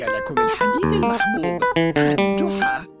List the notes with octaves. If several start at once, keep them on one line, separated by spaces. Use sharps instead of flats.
C5
A4
B4
D#2
A#3
G5
F3
B4
E3
D3
G3
G5